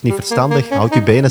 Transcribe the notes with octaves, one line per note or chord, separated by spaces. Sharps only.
G3
A#3
A#3
C#4
D#4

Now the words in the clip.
niet verstandig. Houd je benen